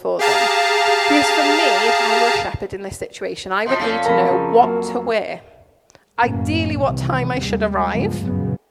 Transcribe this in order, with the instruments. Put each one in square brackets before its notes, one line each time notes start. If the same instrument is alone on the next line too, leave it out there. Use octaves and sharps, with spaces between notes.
[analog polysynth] G4 G#4 F5 A5 A#5
[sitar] B2 F3 [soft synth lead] C6
[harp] F2 F4 G6 [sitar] C#4 A4 D5
[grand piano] F2 C3 F3 [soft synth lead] A#4 [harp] A#5 B5
[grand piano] C#3 F3
F#3 A#3
[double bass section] F#1 A2 A#3 C#4
C2 C3 D#3 E3
D#2 G3 G#3
C2 G2 C#3 F3 G#3 B3
F#2 A#2 C#3 F#3 G#3 B3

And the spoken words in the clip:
for them. Because for me, if I were a shepherd in this situation, I would need to know what to wear. Ideally, what time I should arrive,